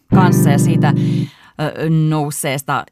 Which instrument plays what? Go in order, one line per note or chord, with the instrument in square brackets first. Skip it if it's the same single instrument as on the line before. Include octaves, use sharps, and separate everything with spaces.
[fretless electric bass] B2 D3 F3 G3